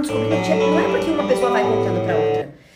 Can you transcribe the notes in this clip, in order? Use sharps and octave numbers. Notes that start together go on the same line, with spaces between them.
A2 D4
F#3 C#4
A3
C#4 E4
G2
D4
G2
G3
B3
A2
A2
D3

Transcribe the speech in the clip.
descobrindo que tinha, não é porque uma pessoa vai contando pra outra.